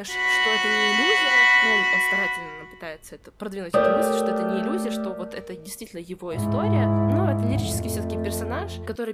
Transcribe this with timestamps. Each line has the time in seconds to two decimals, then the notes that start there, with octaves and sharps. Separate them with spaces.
0.13 F#4 B5
3.74 A3 G4 A#4 C#5 D5 D#6
6.31 G#2 E4
7.58 F2 A3